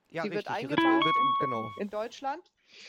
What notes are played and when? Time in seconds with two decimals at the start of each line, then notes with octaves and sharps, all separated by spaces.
0.78 E4
1.02 C#6